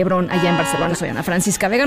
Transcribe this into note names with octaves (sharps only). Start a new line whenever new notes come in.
C#4 G#5 A#5 B5